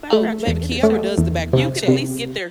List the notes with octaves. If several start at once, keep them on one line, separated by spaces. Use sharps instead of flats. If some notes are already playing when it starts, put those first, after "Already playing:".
A3
E2
A3
E2
C3
C3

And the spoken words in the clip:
background oh check, baby, Kiara does the background You can checks. at least get their